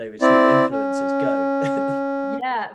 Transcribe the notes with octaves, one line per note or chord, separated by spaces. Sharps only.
C4 E4 D5
C#4